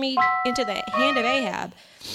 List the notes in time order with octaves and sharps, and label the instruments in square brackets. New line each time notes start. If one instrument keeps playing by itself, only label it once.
[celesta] F#5 E6 B6 [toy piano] C6
[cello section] D#5 [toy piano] C#6